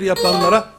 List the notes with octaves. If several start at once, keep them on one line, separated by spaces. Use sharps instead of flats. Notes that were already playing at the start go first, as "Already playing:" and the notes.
A#4
D#5
G4
C#5